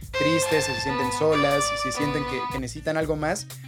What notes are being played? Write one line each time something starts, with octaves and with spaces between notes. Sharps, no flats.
C5
A5
B3
D5
B3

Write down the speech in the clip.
tristes, se sienten solas, si sienten que, que necesitan algo más,